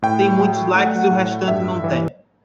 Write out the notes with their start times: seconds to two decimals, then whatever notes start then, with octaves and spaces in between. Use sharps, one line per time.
0.02 A2 G5
0.39 F#3
0.75 A3 F#5
1.11 A2
1.48 G2 E5
1.84 E3